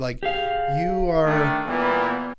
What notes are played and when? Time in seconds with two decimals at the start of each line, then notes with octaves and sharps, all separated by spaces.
0.23 G4 G#4 F5
1.25 D#3 A3 D4
1.67 A#2 E3 G3 B3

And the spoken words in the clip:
Like you are,